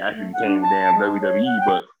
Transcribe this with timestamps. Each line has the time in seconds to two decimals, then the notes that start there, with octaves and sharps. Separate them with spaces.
0.13 A3
0.33 F#5
0.45 D4
0.61 A5
0.95 G#3
1.21 C#5
1.45 F#5
1.60 G5